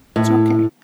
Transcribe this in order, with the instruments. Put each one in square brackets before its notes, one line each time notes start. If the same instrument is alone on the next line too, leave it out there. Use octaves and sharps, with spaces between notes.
[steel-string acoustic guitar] A2